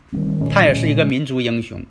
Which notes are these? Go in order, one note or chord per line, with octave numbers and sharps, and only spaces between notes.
D#3 G3 C4
A#2 G#3 C#4
A#2 G#3 C#4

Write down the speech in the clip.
他也是一个民族英雄。